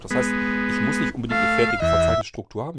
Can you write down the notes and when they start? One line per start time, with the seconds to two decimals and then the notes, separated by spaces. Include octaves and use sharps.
0.11 G#3 B3
1.31 A3 F5
1.82 E2 E5